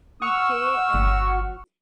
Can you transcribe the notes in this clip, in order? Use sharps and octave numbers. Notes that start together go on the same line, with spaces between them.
F#5 C#6 E6 F6
G1